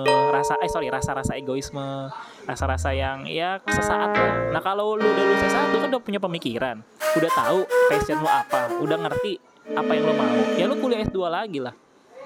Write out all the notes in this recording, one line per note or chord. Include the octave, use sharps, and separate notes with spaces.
A4 D5 A#5
E2
G#3 D#4
A#1 C4 E4
C#3 G3 G4 A#4 D#5
D#5
C6
D5
B4
G#4
D#4
G#5
D5
F4
G#4
B4
A3 B3 D4 A4 D#5